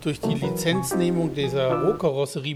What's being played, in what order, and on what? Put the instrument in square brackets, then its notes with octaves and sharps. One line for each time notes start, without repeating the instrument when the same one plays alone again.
[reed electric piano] C3 D#3 E3 F#3 A3 A#3
E3 F#3 A#4 B4
C3 G#5 C#6
C4 D#4 F4 G4
F3 G#4
D#3 D4 F4 B4 D6 E6